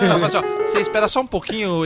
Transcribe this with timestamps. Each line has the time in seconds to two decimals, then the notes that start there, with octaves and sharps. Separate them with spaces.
0.09 F4
0.25 F#4
0.42 G#4
0.59 A4
0.76 A4